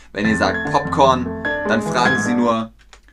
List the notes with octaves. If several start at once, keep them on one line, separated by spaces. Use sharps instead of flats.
F2 A6
A3
G#6
D3
F2
F2
A3
D4 G#6
G#3
E3
G#2 G#6
D4